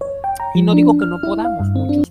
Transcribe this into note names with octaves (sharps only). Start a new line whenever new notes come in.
C#5
G5
A#5
F3
D4
F6
E4
F5
G2
C4
D4